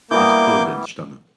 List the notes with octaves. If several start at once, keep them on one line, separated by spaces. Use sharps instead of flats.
E3 G3 A#3 B3 D6 G6